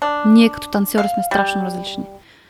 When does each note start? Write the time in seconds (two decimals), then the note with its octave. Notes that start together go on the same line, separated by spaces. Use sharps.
0.02 D4
0.98 F5
1.31 G3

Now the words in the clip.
ние като танцори сме страшно различни.